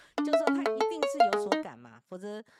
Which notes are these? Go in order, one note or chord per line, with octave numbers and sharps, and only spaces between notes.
D4
E5
C#4
A3
A4
C#5
F5
G#3
D#4